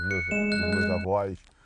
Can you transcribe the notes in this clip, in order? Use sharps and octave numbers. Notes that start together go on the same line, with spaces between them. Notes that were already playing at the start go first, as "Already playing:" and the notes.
Already playing: F#6
C#7
G#3 E7
F#6
G#3
F#6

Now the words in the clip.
meus, dos meus avós